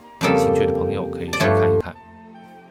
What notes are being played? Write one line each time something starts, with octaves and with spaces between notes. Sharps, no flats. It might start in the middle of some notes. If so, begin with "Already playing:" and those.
F2 C#3 G3 A#3 A4
D5
G2 F3 A3 C#5